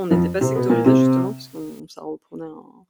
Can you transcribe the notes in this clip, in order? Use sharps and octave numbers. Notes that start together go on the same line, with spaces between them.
F2 F3
C3 C4
B2 B3
A#2 A#3
C3 C4